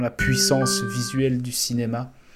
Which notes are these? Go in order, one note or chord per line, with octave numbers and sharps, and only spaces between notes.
G3 F#6
D6 G6